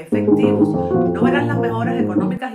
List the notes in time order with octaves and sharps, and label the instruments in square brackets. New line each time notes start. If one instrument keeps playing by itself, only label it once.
[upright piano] G#2
D#3 G#3
G#2
D#3 G#3
F2
F3 B3 F#4
F2
F3 B3 F#4
A#2
F3 A#3
A#2
F3 A#3
G#2
D#3 F#3